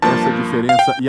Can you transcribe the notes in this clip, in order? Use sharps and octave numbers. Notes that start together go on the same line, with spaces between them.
G2 F3 A#3 A5
F5
G5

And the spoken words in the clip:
essa diferença e